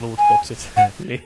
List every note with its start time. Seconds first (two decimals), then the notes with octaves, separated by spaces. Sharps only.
0.18 G#5
0.77 F#5